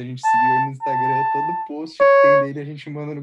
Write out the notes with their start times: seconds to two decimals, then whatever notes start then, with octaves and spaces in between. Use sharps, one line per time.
0.24 A5
0.83 A5
2.00 C#5